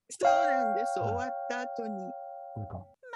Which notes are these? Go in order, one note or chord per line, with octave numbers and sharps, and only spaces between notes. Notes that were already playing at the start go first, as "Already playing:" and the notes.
C#5 F5 G5